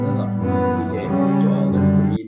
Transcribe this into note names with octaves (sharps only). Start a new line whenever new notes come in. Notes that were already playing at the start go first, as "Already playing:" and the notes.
Already playing: A2 G3 B3
F#2 E3 B3
C#3 G3 C#4
F#2 D3 G3